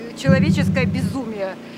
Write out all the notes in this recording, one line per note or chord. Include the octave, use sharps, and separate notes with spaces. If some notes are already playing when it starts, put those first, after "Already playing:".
F2 G#2 D#3 E3 F#3 G3